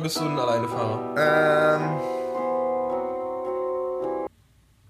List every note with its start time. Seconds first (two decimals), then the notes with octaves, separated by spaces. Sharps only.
0.15 B3 E4 B4 E5
0.70 B2 G3 B3
1.25 B2 G3 B3
1.80 E3 B3 F#4 C5
2.35 E3 B3 F#4 C5
2.90 F#3 C4 F#4
3.45 F#3 C4 F#4
3.99 E3 G3 C4 E4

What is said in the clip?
bist du ein Alleinefahrer? ähm,